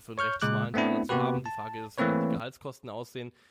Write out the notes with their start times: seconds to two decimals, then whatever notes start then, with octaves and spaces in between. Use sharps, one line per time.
0.18 C#5 C#6 F6 G6
0.42 A#2 C#3 G#3 D6 F#6
0.74 A3 B3 C4 D4 E4
1.09 C3 A#3 B3 F#4 G4 B4
1.46 A5
1.98 E3 A3 A#3 C4 B4 C#5